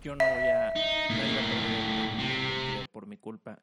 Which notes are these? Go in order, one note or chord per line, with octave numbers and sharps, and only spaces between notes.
E5
D#4
A2 A#3
C3